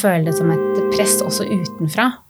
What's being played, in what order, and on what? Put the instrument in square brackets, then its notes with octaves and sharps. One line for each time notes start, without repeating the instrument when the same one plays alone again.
[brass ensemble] G#2 A#3 C5 [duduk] G4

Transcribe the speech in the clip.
føle det som et press også utenfra